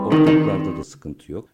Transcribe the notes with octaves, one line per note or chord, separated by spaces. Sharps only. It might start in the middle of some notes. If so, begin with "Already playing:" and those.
Already playing: G3 C4 E4 G#4 B4
D#3
D#3